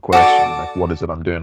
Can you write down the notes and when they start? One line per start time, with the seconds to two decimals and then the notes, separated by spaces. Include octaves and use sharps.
0.12 F#4 A4 D5 D6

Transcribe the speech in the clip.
question, like, what is it I'm doing?